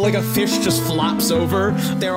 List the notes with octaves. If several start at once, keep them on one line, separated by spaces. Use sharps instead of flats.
B2 A3
G#3 A#3 C4
E4
B2 E4
E4
G#3 C4 D#4
A#3
F#2 B3
B3
D#3 G3 C4
C4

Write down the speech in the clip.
like a fish just flops over. There